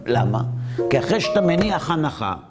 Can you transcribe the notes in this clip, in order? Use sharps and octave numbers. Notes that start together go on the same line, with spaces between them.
B2
F4 A#4 C#5
D#5 C#6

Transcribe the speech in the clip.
למה? כי אחרי שאתה מניח הנחה,